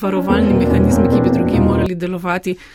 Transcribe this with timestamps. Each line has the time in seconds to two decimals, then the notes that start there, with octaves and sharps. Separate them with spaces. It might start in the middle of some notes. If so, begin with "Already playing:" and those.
0.04 D4
0.16 C#4
0.29 E2 A#3 C4
0.50 B2 A#3 C4
0.64 D4
0.70 E1 B3 C#4
0.91 E1 A#3 C4
1.12 E2 C4 D4
1.34 B2
1.53 E1 D#4 F4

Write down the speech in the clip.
varovalni mehanizmi, ki bi drugi morali delovati,